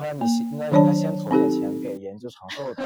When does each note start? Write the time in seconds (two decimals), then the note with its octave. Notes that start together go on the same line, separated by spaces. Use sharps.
0.21 A#3
0.72 D#3 F#3 D4 C#5 D5 A5
1.31 C4 D#4 G4 A4